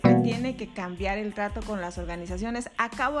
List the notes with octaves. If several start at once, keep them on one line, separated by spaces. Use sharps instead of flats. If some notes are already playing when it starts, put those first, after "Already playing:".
B2 E3 G3 A#3 B3